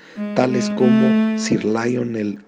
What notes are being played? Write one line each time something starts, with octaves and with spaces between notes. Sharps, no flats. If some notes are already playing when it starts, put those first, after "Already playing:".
G#3
G#3
A3